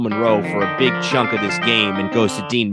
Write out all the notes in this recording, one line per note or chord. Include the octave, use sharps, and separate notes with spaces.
G3
F2
D#3
D3 D#5 G5
F3
A#4 D5
D3
C4 A4 C5
D3 D5 F5
D#5 G5
F3 F5 A5
D3 D#5 G5
G3
D#4
C4
D3